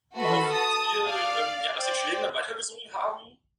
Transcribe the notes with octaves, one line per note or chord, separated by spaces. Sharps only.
F#4 A4 B4 B5 C6
A5 D#6
D5 F5
C5 D5 G5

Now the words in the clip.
Aber Oh auf ja. das Spiel, ähm, ja, dass die Chilenen dann weitergesungen haben,